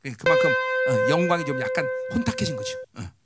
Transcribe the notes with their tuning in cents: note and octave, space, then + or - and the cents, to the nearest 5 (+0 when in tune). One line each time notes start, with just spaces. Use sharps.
C5 -30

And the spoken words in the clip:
그만큼 어, 영광이 좀 약간 혼탁해진 거죠